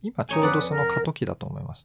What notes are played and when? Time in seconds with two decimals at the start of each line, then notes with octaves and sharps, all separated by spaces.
0.29 D#4 C#5 G#5
0.42 F2 B4 D5 F#5
0.70 A#4